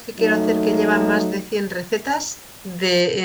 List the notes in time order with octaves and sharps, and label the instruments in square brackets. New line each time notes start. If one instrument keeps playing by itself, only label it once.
[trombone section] F#3 A3 D#4